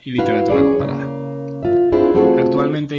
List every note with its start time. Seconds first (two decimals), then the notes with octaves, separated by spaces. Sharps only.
0.18 E4 F#4 B4 F5
0.50 C#4 G#4 D5
0.80 C#3 A#3
1.63 F4 E5
1.92 C4 D4 E4 F4 G#4
2.14 A3 C4 F4 F#4 G#4 A4